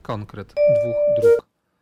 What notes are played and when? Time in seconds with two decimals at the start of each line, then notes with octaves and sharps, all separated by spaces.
0.57 D5
1.23 A#4